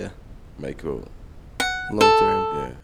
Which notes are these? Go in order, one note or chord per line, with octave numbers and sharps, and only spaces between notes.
F#5
A4